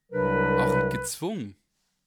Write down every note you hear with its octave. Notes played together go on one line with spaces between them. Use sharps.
C2 C3 F#3 D4 A#4 B4